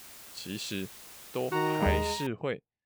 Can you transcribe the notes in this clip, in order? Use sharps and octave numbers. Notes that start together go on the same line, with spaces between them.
D#3 F#4 A#5
D#2 G3 G#3